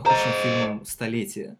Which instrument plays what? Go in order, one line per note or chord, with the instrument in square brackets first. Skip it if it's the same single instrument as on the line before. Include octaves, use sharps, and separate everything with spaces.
[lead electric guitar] C5 D#5 [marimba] A#5